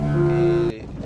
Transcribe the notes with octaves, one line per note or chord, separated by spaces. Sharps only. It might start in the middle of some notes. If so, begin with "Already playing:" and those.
Already playing: D2
F3
F3